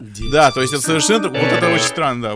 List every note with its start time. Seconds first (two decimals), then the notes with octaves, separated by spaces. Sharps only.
0.22 D6
0.84 D4 D#4
1.34 C#4 A4 B4 C#5 D5 A5
1.63 E4 G#4 A4 C#5 G5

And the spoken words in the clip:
Детство. Да, то есть это совершенно... Вот это очень странно, да.